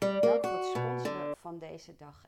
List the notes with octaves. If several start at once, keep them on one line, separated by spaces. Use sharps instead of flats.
G3
A#3
F#4
B2
D3